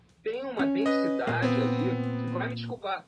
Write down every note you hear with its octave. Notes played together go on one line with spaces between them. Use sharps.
C#4
B4 D#5
A#2 A#3
B3 C4